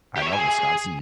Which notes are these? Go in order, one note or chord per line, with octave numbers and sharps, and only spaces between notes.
G4
C#5
E5
G#5
G#4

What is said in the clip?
I love Wisconsin. You